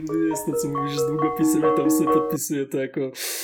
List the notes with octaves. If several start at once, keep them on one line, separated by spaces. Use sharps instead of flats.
G#4
D#5 A#5
A#4
F#5 C#6
A#4
F#5 C#6
D#4
A#4 C#5 F#5 C#6
D#4
A#4 C#5 F#5 C#6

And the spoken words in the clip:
jest to, co mówisz z długopisem i tam sobie podpisuje to jako